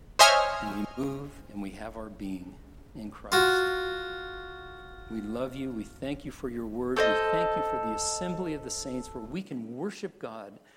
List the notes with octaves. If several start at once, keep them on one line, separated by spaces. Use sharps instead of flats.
C5 C#5 D#5 E5 G#5 F6
F4 F#4
A4 C5 D5 D#5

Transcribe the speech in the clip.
and we move and we have our being in Christ. We love you. We thank you for your word. We thank you for the assembly of the saints, for we can worship God,